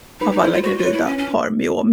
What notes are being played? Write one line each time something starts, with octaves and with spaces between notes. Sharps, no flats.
D#4 B4
D#4
E4 C5 D5
F4
F#4 C5
F4
B4 C#5
E4
C#4
C#4